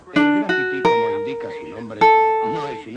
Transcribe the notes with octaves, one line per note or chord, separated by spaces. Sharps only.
D4
F#4
A#4
A4